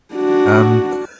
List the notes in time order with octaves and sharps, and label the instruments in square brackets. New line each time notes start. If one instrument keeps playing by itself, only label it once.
[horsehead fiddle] D4 F#4